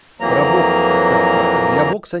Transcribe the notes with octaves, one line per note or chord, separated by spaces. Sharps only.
F2 E3 F#3 A#3 A#5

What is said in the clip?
Про бок... Так, а, для бокса